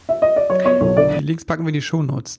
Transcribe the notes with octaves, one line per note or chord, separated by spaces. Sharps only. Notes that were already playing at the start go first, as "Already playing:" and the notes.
E5
D#5
D5
F#3 C#5
B3 C#5
B1 C#5
D3 D5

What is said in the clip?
Die Links packen wir in die Shownotes.